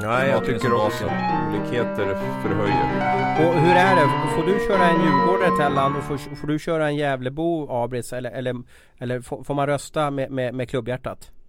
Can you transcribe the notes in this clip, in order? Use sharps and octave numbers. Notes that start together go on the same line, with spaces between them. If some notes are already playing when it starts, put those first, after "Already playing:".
Already playing: F6
F#3
A#3
A#3 C6
B2
F#3 G5
G#5
D#3 A5
G3
G3
G3
C3
D#3
C3 G#5
G3
F#5
C3
F#5
C3 G5
G#5
C3
G#5
A5
C3
B5
D3
A#3
A#3
F#3 B5
F#3
B5
A#3
F#3 C6
D2
C#6
D3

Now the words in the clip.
Nej jag tycker också olikheter förhöjer. Och hur är det? Får du köra en djurgårdare Tellan och får, får du köra en Gävlebo Abris eller, eller, eller får, man rösta med, med, med klubbhjärtat?